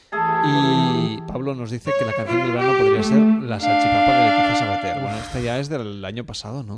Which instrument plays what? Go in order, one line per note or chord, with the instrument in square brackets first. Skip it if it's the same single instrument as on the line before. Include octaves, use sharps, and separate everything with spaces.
[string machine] E3 G4 [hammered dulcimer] A3 G#4 A5
[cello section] C#5
F4
G4
A3
[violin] D4 F5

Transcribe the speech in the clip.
y Pablo nos dice que la canción del verano podría ser La salchipapa de Leticia Sabater. Bueno, esta ya es del año pasado, ¿no?